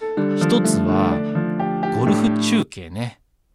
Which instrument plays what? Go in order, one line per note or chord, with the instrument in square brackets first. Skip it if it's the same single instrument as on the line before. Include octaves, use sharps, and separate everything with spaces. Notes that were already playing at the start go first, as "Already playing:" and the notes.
Already playing: [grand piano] A4
[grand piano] D3 [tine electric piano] G3
[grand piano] F3
[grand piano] D3 [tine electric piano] A3
[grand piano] D3
D4
F3
G4
G4
[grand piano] A2 [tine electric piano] A3 D4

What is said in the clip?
一つは、ゴルフ中継ね。